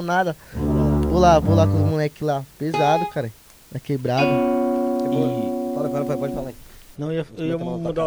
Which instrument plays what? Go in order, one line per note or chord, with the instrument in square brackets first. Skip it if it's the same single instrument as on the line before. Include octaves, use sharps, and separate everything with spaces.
[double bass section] D2
G2
[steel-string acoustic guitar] G#4
[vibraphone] B3 C#4 F4 C#5 F#5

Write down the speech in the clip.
nada. Bora lá. Vou lá, vou lá com os moleques lá. Pesado, cara. Na quebrada. Você falou- E... Fala, fala, fala, pode falar aí. Não, eu ia, eu ia tá, mudar o cara.